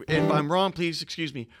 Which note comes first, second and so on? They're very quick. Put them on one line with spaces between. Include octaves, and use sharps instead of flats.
D#3 E3 D4 G4 G3